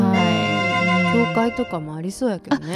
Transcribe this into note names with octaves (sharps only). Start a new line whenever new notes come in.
C5 F5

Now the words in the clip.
はい、うん教会とかもありそうやけどね。